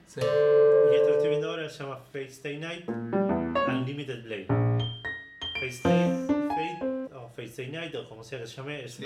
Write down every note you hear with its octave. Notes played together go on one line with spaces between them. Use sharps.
D3 C5
A#2
G3
E2
C#5
C3
A#1
G7
A#6
G7
D7
F3
C4
D4
G#5
C4